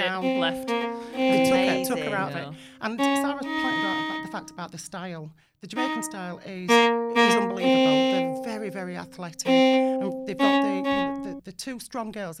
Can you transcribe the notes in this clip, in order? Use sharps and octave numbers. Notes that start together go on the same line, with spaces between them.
C4
A#3
C4
C#4
D#4
D#4
A#3
A#3
C4
C4
C#4
C#4